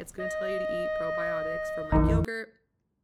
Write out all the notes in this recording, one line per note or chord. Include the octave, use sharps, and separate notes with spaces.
D#5
A#1 F2 D#3 E3 D#4